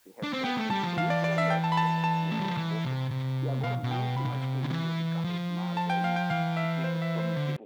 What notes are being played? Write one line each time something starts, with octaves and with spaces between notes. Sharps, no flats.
D4
C4
B3 G5
A3
G3 A5
F3
E3 F5
D5
D5
E5
G5
A5
B5
A5
A5
A3
G3
F3
E3
C3
C3
B2 F5
B2
G5
C3 B5
B2
C3
D3
E3
F3
A5
G5
F5
G5
E3 F5
E5
C5
E5
C5
D3